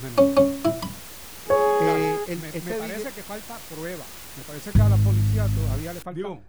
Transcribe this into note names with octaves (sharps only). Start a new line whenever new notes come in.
C#4
C#4
E4
B5
G#4 C#5
G#1